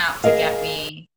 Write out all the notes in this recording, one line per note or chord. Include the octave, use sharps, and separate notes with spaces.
G#4 A#4 D#5 F5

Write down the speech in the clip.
out to get me.